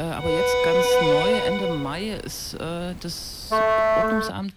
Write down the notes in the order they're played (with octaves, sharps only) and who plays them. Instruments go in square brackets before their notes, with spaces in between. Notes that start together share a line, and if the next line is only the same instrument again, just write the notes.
[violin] B4 F#5
[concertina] A3